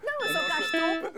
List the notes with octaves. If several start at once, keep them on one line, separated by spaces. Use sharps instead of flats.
E6 A6
E4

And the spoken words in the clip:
Não, eu só nossa... cá estou por